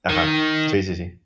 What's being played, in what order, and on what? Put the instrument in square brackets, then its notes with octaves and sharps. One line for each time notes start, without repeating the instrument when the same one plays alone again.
[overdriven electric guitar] D#3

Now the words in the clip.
Ajá, sí, sí, sí.